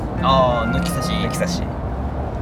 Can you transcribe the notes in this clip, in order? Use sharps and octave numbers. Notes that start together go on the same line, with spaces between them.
F3 A5
D2
A#3 F5
F3
D2 D#5
F3
D2
F3